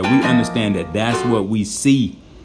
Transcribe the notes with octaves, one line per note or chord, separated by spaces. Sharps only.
G3 A#3 B4 G5 A5
E3 F3 A#3 D#5
F#2 F4 F#4 A4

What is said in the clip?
We understand that that's what we see.